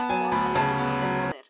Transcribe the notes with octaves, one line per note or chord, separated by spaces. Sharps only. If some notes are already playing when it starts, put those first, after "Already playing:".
Already playing: B3 A5
F#3 G#5
D2 B5
C#3 A5
B3
F#3